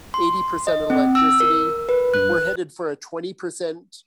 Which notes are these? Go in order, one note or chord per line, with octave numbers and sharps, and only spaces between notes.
C6
D#5
C4
E6
A#4
B4
F#6